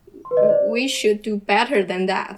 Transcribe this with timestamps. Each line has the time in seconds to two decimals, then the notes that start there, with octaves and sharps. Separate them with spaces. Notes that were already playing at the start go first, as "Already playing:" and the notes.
0.25 C6
0.31 B4
0.37 D#5
0.43 D5
0.49 C5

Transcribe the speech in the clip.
，we should do better than that。